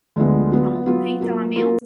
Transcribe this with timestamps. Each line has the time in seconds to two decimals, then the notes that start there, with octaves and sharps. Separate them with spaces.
0.16 D2 D3 F3 G#3 B3
0.52 F#3 B3 F4
0.86 F#3 B3 F4
1.21 F#3 A#3 F4 A#4
1.56 F#3 A#3 F4 A#4